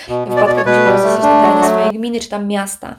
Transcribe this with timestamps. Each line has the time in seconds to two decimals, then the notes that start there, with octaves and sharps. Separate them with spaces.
0.08 B2
0.28 B2
0.37 D5
0.47 B2 D5
0.57 C#5
0.66 B2 B4
0.85 G3
1.04 A3
1.23 D4
1.43 F#3 F#4
1.61 A3 F#4